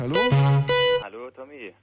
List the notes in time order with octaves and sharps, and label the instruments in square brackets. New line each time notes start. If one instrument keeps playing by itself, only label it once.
[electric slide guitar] B4
C#3
B4